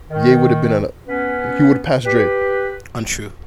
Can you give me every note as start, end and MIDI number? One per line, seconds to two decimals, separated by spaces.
0.09 0.79 51
1.08 1.86 59
1.08 1.86 61
1.08 1.86 71
2.05 2.76 67
2.05 2.76 71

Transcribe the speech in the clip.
Ye would have been on a. He would have passed Drake. Untrue.